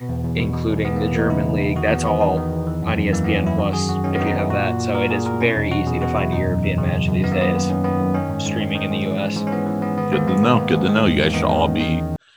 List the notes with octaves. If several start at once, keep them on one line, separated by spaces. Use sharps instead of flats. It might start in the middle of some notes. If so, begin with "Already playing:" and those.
Already playing: B2 B3
E2
E2
B2
B2
E2
E2 B3
E2 A#3
E3 D#4
C#3 E4
E2
E2
D#3 F#4
E2 B3
E2 B3
D#3 D#4
D#3
E2
E3
F#2
F#2
E3 A#3
E3 B3
C#4
F#2 E4
D#3 F#4
F#2 G#4
F#2 F#4
D#3 C#4
D#3 B3
D#4
F#2 E4
A#2 F#4
A#2
A#2
A#2 A#4
A#2 G#4
A#2 A#4
B2 C#4
E2 D#4
E2 F#4
B2 G#4
B2 F#4
E2 E4
F#2 D#4
F#2
E3
C#3
F#2
F#2
D#3 B3
A#3
F#2 B3
F#2
D#3 C#4
D#3 B3
F#2
D#3 C#4
G#2
G#2
D#3
D#3
G#2
E3
G#2
G#2
C#4
E3 B3
E3
G#2 B3
D#3 B3
G#2 A#3
G#2 B3
D#3 A#3
D#3 B3
G#2
D#3
E2
E2
A#3
D#3 B3
D#3
C#4
E2
D#3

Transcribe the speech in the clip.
including the German league, that's all on ESPN Plus if you have that. So it is very easy to find a European match these days, streaming in the US. Good to know. Good to know. You guys should all be,